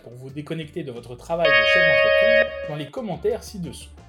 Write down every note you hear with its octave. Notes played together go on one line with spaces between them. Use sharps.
C#5 D#5